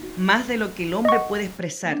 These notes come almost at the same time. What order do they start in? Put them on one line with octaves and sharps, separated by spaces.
D#5 C#6 F#5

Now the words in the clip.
más de lo que el hombre puede expresar.